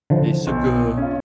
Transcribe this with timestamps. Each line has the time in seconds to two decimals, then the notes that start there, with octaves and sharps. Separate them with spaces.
0.10 D3 E3 F3
0.47 B1
0.97 C#4 F4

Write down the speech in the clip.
et ce que